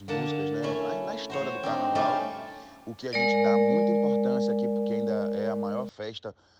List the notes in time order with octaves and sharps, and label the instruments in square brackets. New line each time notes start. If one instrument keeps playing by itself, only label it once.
[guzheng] D3 A#3 F#5 A5
A3 C#4 E4
F#4 C5 C#5
C4 D4 D#4
G3 A3 C#4 F4 G4 A4
[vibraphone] G#3 A#4 D5